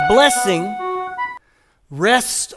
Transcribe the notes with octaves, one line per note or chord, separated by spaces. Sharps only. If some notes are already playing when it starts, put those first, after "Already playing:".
Already playing: F#5
B3
F#4
B5